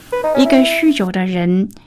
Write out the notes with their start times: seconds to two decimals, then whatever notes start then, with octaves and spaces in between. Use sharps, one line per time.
0.13 B4
0.24 D#4
0.35 C#4
0.46 E4